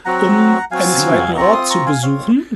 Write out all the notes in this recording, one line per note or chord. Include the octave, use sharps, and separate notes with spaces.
F#3 C4 F#4 F#5 A#5
F#3 C4 F#4 F5 G#5
C4 F4 A#5 C#6
C6 D#6
A#5 C#6
F5 G#5
C4 F4 C#5 F5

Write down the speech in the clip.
um einen Sina. zweiten Ort zu besuchen.